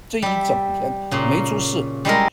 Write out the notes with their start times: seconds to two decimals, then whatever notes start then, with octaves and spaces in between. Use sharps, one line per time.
0.22 G3 E5
1.11 A#2 C#3
2.05 G3 G#3 E4 A#4